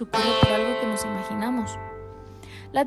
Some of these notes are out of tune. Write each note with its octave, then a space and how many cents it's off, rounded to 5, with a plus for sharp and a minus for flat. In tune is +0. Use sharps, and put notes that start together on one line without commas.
A3 +0 C4 +0